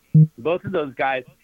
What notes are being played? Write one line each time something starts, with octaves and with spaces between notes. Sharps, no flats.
D#3